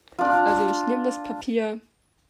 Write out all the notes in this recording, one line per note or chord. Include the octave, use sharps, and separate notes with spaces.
D4 F4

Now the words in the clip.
Also ich nehme das Papier